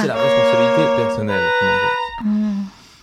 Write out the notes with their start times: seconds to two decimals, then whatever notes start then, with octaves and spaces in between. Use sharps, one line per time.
0.14 A#3 C#5
1.30 B4 A#5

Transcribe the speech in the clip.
C'est la responsabilité personnelle qui m'angoisse. Hmm.